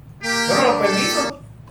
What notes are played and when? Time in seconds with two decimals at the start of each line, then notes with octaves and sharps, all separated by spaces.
0.23 A#3 G4
0.52 D4
0.82 G4 A4
1.11 A#3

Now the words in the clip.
Bueno, los permisos.